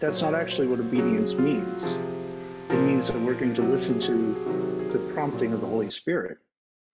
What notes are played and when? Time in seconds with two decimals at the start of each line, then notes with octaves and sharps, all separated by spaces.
0.08 A#2 F#3 C#5
0.16 C5
0.24 C#5
0.51 C5
0.95 C#3 F#3 G#4
1.17 G#4
1.38 F4
1.83 C3 F3 G#4
2.70 A#2 F3 A#4
3.58 C3 F#3 F#4
3.90 G#4
4.02 F#4
4.35 G#4
4.46 C3 D#3 F#3 F#4
4.57 G#4
4.79 G#4
4.89 A#4
5.33 A#2 F#3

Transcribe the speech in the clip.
that's not actually what obedience means. It means that we're going to listen to the prompting of the Holy Spirit.